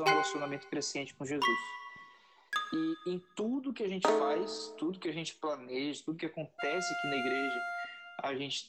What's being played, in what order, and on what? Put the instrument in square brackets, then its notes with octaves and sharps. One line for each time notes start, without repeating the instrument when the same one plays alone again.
[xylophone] G4 G5 C6 F#6 C7
B5 C#6 B6
D#6 G#6
[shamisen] A3 D#4
[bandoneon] F5 F6